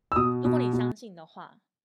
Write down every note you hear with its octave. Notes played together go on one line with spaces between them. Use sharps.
E6
B2 D#6
B2
B2